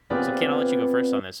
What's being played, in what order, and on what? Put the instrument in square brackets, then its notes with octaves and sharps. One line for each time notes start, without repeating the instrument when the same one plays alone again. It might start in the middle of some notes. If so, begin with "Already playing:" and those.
[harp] B3 C4 F4 G#4 B4 D5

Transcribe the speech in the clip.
So Ken, I'll let you go first on this.